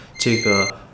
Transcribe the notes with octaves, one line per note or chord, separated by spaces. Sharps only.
C7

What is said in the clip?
这个